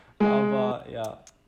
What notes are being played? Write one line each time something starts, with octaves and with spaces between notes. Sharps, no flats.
G#3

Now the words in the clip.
Aber ja,